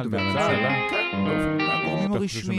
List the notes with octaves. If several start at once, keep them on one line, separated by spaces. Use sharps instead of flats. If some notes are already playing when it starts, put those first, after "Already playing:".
E4
G#3
C4
G#4
F4
G2
D#3
G4
D#2